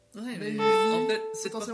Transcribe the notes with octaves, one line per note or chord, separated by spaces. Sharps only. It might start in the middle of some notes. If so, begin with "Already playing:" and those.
A4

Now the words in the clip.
Ouais, Mais une vie en fait, cette,